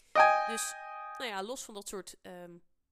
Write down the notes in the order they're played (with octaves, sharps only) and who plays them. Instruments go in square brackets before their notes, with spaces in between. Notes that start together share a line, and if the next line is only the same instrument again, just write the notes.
[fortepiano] D#5 G5 G#5